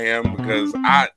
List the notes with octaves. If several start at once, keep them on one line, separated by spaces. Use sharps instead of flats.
F#2
B2
D4
C4
F#3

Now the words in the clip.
am because I